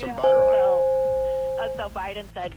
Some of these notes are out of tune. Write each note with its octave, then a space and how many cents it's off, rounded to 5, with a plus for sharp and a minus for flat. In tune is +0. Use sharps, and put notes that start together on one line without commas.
C5 +10 G#5 +0